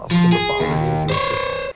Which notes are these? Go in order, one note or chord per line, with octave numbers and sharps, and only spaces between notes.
F3
G#4
D#2
C5 C#5